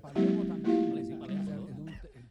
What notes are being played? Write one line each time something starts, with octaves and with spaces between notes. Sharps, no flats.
F#3 G#3 A#3 C4 E4 G4
A3 A#3 E4 F4 G4 F5
G3